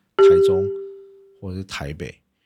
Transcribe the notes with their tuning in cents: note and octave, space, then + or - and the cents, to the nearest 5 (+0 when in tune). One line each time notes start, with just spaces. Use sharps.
G4 +0